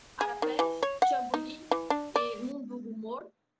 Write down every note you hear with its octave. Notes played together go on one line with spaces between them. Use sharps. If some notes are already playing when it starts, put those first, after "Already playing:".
G#4
D#3
E3
C#5
F#5
D#4
E3
D4
D5